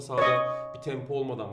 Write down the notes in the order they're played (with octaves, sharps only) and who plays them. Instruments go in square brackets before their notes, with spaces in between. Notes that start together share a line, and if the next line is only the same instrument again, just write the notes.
[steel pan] C#5 D#5